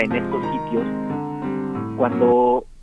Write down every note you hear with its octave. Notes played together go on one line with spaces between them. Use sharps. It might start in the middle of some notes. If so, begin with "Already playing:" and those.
Already playing: C3
F3 G#3
B5
D#3 A#5
G#3 C4
D3
G3 C4
A2
F#3 A#3 C#4